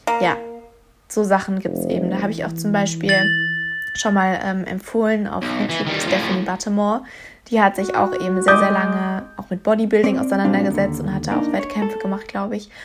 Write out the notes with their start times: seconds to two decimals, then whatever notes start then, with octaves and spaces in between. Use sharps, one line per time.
0.07 A#3
1.67 F1
2.23 E3
3.09 A6 F#7
5.42 B1
5.69 E3
5.86 D#3 G3
6.07 A2 F3
7.75 F#4
8.48 G#3 D6 D#6 G6
10.04 C4 D5
10.44 A#2 F#3 C4 D4 F5
10.70 D#2 D3
11.31 A#3 D4 D#4
11.59 C#5
11.82 A4